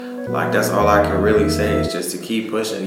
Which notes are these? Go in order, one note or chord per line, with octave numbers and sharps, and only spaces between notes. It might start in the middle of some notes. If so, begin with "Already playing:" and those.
Already playing: B3
C#5
A#2 F#3 B3 B4
C#5
C#5
E2 D#3 A#3 D#5
E5
C#5
D#5
E2 D#3 A#3 E5